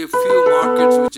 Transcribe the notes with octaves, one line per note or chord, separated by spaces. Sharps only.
B4
B4
A4
B3
B3